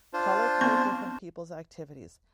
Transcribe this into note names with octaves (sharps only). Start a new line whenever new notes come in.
D4 F4 C5
B3 C4 C#6